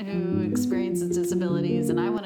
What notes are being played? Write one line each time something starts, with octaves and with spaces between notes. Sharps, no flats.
F3
G#2
B3
F4
F3
F4
F#3
D3
A#3
F4